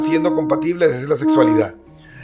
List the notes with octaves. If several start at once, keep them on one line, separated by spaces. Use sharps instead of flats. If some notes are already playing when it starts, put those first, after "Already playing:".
Already playing: D#4
D#4